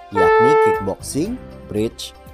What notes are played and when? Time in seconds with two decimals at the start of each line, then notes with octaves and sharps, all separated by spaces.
0.17 A4